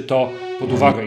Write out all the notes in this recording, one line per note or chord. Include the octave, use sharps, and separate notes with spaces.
F#4
G2 C#3 F#3 G#3 G4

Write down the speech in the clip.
to pod uwagę